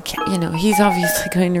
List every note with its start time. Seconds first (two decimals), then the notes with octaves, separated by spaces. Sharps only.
0.17 D#4 A#4 D6
0.54 A#5
0.72 G#5
0.84 G#5
0.91 G5
1.03 D#5
1.15 D5